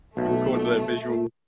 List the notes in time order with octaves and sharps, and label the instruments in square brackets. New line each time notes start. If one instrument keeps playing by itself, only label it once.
[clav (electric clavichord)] B1 [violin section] A3